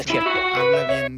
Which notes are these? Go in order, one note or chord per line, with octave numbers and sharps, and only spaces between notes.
E4
F#4
B4
E5
C#5